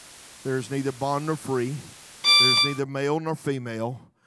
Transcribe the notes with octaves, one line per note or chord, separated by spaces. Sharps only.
D6